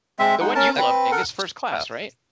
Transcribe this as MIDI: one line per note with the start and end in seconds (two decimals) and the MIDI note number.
0.19 0.35 56
0.19 0.35 60
0.19 0.35 76
0.41 0.53 56
0.41 0.53 63
0.41 0.53 78
0.55 0.70 61
0.55 0.70 70
0.55 0.70 81
0.78 1.11 60
0.78 1.11 71
1.12 1.22 69
1.12 1.22 70
1.12 1.22 78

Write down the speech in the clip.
The one you Ex- love, Dingus, First Class, right?